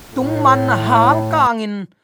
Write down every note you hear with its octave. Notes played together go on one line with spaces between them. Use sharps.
A2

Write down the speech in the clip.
tungman hal kangin